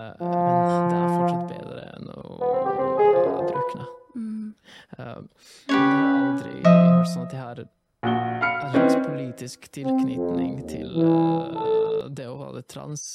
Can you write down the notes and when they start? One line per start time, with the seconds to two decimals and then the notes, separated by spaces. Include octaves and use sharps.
0.21 F3
2.40 B3
2.53 C4
2.66 G4
2.78 C4
2.98 G#4
3.12 F3
3.25 F#2
3.38 F3
3.53 B4
5.69 C#4 G4 B4 C#5
6.64 F3 D#5 E5 D#6
8.03 A#1 F#4 G7
8.41 F5 B5 F6 C#7
8.73 E3 C4 C#4 D#4
9.83 C4
10.14 F2
10.58 D#2
10.94 E3
11.54 A4